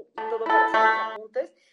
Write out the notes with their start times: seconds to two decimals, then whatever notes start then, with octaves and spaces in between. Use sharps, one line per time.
0.18 A3
0.46 E4 A4
0.74 A3